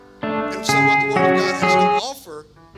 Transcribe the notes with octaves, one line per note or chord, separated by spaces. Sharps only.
A3 D4
C#3 G#4
F#3 C#4 F#4
F#3 G#4